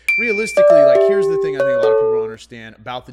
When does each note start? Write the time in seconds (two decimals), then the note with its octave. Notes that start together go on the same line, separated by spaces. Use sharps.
0.09 D7
0.57 D5
0.70 E5
0.95 G4
1.60 C#5
1.83 A4